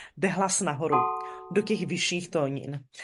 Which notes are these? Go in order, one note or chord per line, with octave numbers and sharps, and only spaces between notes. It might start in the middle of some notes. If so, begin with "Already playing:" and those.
F#4 A4 F#5 A5 C6 D#6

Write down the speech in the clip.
jde hlas nahoru, do těch vyšších tónin,